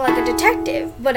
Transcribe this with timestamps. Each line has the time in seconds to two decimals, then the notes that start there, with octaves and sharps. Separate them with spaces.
0.08 E4 F#4 G#4 A4